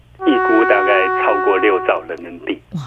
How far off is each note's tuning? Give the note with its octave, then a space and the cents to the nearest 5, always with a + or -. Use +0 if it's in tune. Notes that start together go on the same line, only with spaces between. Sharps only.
F#4 +10